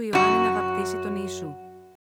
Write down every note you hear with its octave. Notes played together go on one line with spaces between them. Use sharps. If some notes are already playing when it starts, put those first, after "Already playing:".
F#2 F#4